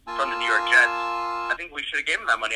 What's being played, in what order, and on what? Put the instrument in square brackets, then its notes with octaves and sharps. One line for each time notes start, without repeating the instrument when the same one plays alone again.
[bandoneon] A#3 F4 G#5 A5 E6